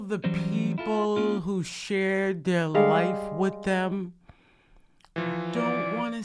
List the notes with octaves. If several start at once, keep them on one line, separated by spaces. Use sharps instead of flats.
E3 F#3 G3 C#4 C5
E4 F4 A4
A#3 C#4 F4
G3 G#3 F5
E3 F3
D5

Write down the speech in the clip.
the people who shared their life with them don't want to